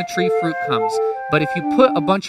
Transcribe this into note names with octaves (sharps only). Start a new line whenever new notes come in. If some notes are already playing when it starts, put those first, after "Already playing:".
Already playing: F5
A4
C5
A4
A5
A4 G5
C5
C5
D4
D4